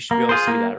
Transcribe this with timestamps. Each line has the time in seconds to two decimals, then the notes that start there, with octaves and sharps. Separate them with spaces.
0.11 A#3
0.29 F4 G#4 C5
0.47 A#3